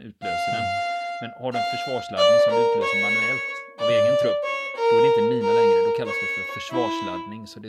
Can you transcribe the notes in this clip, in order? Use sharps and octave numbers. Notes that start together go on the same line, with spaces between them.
F5
F5
D5
A#4
C#5
D5
C#5
A#4
A#4
C#5
E4